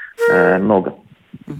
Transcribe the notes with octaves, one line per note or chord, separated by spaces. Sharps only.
A#4